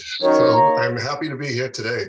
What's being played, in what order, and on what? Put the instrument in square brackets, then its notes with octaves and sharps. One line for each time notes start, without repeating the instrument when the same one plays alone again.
[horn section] F#2 D#3 [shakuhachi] C#5
[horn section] A#3 D#4 A#5